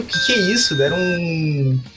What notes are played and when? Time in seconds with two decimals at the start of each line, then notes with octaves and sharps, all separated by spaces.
0.13 G6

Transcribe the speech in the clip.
O que, que é isso? Deram um,